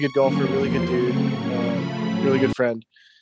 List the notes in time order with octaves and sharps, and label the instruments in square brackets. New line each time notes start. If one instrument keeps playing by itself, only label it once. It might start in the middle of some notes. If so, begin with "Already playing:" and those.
Already playing: [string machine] C#6
G2 D3 F#3 A#3 C#4
E2 C3 F3 A#3 C6
C#3 F#3 A3 C4 C#6
A2 F#3 A#3 C#4
C#3 F3 A3 B5
A2 F#3 A3 C#4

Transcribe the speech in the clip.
good golfer, really good dude, um, really good friend.